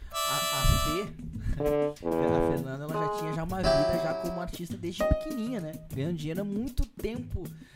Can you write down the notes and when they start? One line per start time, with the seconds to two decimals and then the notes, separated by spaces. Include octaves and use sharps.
0.14 D5 E5
1.60 D3
2.03 E2
2.94 G#3
3.64 F#3 E4 G4
5.00 D#5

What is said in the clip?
a, a Fê, a Fernanda, ela já tinha já uma vida já como artista desde pequenininha, né? Ganhando dinheiro muito tempo,